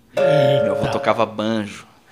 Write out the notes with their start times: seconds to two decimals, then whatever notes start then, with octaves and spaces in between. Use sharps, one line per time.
0.17 C#3 D4 D5 F5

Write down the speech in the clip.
Eita. Meu avô tocava banjo.